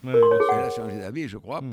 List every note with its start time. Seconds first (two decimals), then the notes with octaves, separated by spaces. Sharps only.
0.14 A#4
0.23 C6
0.31 C#5
0.40 G#4
0.49 F#5